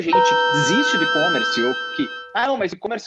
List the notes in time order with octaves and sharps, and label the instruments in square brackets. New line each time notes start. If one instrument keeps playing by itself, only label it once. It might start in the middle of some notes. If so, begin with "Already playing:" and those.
[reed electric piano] B4 A#5 [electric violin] E6 G6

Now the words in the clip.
gente que desiste de e-commerce ou que, ah, não, mas e-commerce